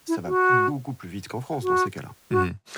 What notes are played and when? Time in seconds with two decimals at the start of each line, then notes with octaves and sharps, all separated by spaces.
0.08 E4
0.25 F#4
1.62 F#4
2.31 F#4